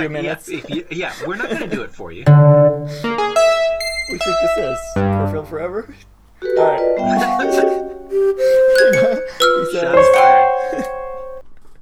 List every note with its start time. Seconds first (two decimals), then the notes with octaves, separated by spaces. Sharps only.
2.26 D3
3.04 A#3
3.18 G#4
3.36 E5
3.80 C7
4.21 E5
4.96 G2
6.42 F#4 G4 A4 B4
6.56 A4 A#4 D#5 G5 A5 A#5
6.78 F4 B4 D5 D#5
6.97 G3 B3 E5 G5
7.16 F5 F#5 G#5 C#6
7.40 C#4 F#4 G4 C#5 D#5 G5
8.11 G4
8.38 C5
8.76 F#6 G#6
8.93 C#7
9.40 F4 B4 E6 F6
9.93 C5 C#5
10.13 F#5 G5 C6